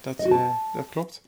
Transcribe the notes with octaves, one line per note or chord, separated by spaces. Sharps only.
D#5
F#4
A5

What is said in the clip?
Dat, uh, dat klopt.